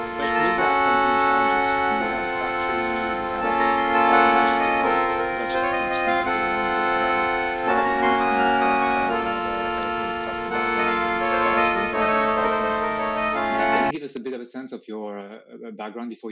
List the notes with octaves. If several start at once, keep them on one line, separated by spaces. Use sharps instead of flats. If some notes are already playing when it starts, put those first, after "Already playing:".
Already playing: A#3 F4 A4
A#5
A5
A#5
C#4 F#4 A4 F#5
C4 F4 A4
A#3 C#4 F4 A4 A5
A#5
C6
A5
F#5
F#5
D#5
C4 F4 A4 A#4
A4
A#4
C5
C#5
D#5
D#5
F5
C4 F4 A4 F#5
A#3 C#4 F#4 A5
A5
A#5
C6
D#6
F6
D#6
C#6
D#6
A#3 F4 A4 F6
F6
A#3 F4 A4 F#5
D#5
F5
C#5
C5
C#5
D#5
D#5
A3 D#4 A4 C#5
D#5
C#5
C#5
C5
A#4
C5
C5
A#4
C#5
D#5
A3 C#4 F4 F5
F#5
A5